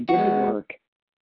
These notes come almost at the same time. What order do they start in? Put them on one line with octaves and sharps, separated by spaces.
F#4 B3 G#3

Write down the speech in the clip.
did the work